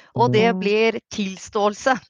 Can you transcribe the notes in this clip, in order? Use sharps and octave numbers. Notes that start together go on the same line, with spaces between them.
B2
B2
F#3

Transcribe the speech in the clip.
Og det blir tilståelse.